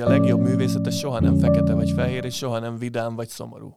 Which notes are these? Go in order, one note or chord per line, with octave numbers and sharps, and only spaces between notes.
A2 F3 A3 C#4 D5
F2 D3 F3 G#3 C#4
D5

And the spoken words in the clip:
a legjobb művészet az soha nem fekete vagy fehér, és soha nem vidám vagy szomorú.